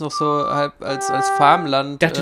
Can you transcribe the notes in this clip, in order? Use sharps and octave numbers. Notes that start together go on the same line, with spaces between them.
D6
G4